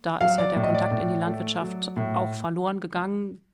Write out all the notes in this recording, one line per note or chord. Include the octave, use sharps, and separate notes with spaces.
F#3 F5
D5
A2
D#5
D5
A2
A3
F#3
A2